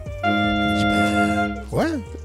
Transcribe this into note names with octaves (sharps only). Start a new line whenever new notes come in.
G#2 F5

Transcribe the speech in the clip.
Elle me dit ben ouais,